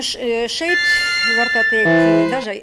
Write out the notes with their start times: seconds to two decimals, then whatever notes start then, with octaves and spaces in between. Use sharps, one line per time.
0.68 F6 A6 C7
1.85 E3 B4 C5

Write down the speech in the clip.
š- šeit, var tā teikt, daža,